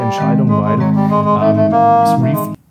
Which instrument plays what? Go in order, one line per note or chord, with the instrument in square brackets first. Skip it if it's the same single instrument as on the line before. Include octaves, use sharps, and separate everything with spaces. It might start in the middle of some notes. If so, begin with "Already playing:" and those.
Already playing: [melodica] G3
[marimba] D#3 G#3 C4
[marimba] G#2 [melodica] G#3
[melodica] G#3
[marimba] D#3 G#3 C4 [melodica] F#3
[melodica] G3
[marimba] A2 [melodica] G#3
[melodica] G#3
[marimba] E3 G#3 C4 D#4 [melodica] A3
[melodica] A3
[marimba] A2 [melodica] A#3
[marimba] E3 G#3 C4 D#4
[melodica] A3
G#3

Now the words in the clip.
Entscheidung, weil ähm, Reef